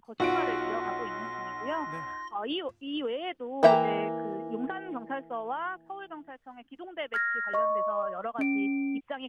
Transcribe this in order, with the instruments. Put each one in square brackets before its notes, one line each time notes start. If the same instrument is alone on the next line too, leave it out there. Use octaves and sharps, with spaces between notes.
[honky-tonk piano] B1 F#5 D7 [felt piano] F4 [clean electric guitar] F#4 [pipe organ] C6 A#6
[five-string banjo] E3 A#3 E5 G5 A#5
[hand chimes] F6 G#6 A#6
D#5 C#6
C#4 D7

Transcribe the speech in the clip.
거짓말을 이어가고 있는 중이고요. 네. 어, 이, 이 외에도 이제 그 용산경찰서와 서울경찰청의 기동대 배치 관련돼서 여러 가지 입장이